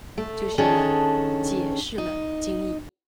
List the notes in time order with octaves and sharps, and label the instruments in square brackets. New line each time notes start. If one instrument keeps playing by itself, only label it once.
[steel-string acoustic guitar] A3
D#3 C#4 D4 G#4 A4
D#4